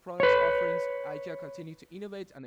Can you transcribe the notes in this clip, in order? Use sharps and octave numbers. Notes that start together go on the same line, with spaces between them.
B4 C#5